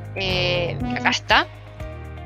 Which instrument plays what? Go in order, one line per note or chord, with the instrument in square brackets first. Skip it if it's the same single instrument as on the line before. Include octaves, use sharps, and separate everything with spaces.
[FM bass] F#1
B3